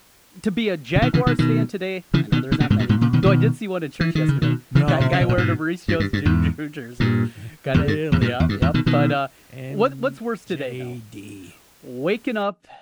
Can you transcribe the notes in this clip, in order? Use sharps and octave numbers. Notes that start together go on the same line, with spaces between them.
C#3
B2 D#3
C#3 E3
B2 D#3
B2 D#3
C#3 E3
B2 D#3
B2 D#3
A#2 C#3
G#2 B2
G2 A#2
G#2 B2
A#2 C#3
B2 D#3
E3
B2 D#3
E3
D#3
C#3
B2 D#3
C#3 E3
B2 D#3
A#2 C#3
C#3
B2
A#2
G#2 B2
G2
G2
G2
E2 G#2
G2 A#2
E2 G#2
G2
E2 G#2
G2 A#2
E2
G2
E2 G#2
B2 D#3
B2 D#3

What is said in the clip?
to be a Jaguars fan today, I know there's not many, though I did see one in church yesterday. No. Guy, guy wearing a Maurice Jones jer- jer- jersey. Got it. Really? Yeah, yep. But uh, what what's worse today? though? JD. Waking up